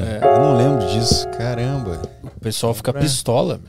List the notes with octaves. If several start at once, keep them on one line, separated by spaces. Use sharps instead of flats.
F#4 G#4 C#5 E5 F5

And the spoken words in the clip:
É. Eu não lembro disso. Caramba. O pessoal fica Pra- pistola.